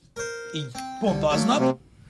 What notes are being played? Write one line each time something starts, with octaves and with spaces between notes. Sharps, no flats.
A#4 C5
C4
C2 D3
F#3 A3 A#3
C3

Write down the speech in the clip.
Így pont aznap,